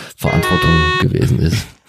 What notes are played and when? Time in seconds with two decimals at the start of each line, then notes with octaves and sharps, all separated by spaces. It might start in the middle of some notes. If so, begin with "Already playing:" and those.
0.26 D#3 G#4
0.44 F#4
0.60 G#2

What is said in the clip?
Verantwortung gewesen ist.